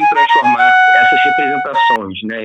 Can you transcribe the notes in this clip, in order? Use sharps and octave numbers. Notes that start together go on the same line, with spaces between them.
G#5
A#5
A#5
G#5
F#5
A#5